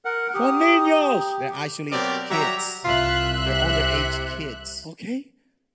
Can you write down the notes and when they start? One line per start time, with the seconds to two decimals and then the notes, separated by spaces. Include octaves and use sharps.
0.05 A#4 F#5
0.34 G4 A#5 D#6
1.91 B2 F#3 C4 G4 A#4 D5
2.30 F#3 G3 G4 E5 A#5
2.85 C2 F4 E5 F#6
3.45 C3